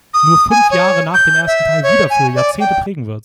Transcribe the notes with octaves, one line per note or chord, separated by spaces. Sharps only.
D#6
G#5
C#5
G6
E5
C#5
G#5
D5
G5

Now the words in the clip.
nur fünf Jahre nach dem ersten Teil wieder für Jahrzehnte prägen wird.